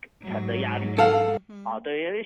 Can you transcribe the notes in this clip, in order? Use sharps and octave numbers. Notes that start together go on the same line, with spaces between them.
G#2 F#3
A4 F5 F#5